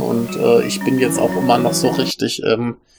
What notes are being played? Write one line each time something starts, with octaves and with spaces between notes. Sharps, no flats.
F#3 G3
F#4
G3
G3
C#4
C#4
E3
F#3 C#4
F#3 C#4
F#3
E3 C#5
E3 C#5
C#4
F#3